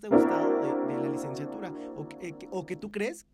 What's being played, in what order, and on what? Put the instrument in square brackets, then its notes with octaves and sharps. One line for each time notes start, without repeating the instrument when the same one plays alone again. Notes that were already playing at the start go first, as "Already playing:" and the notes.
[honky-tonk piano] A#3 C4 D4 E4 F#4 A#4